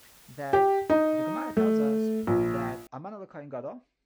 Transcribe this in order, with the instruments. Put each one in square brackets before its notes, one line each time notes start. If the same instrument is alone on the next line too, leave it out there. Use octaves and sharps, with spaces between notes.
[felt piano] G4
D#4
A3
A#1